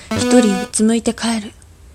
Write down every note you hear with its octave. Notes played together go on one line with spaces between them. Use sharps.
A3
G2
B3